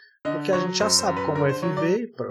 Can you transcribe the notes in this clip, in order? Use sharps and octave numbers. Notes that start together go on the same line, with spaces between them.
D3 D#5
F#3 C#5
F#2 C5
C5
F#2
B4
D3 A#4
C5
F#3 C#5
D5